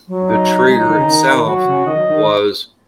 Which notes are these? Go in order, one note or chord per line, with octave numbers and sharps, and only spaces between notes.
F#3
D#4
G#3 D#4
F#3
D#3
C#3
D#3
D#3
F#3 F#4
C#3
D#3 D#5
F#3
D#3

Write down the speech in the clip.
The trigger itself was